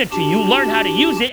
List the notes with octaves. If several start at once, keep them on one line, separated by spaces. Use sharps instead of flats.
D4 F#4 G4 A5